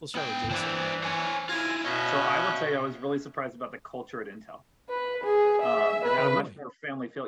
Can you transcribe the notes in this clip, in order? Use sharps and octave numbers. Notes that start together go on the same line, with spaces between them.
B3 G5
E3 D4 C5 D5
C5 C#5 G#5
E4 F4 G#5 A#6
B2 C#4 D#5 E5
B4
G#4
E5
B4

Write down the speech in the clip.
We'll start with Jason on that one. So I will tell you, I was really surprised about the culture at Intel. Um, it had oh, a much more family feel.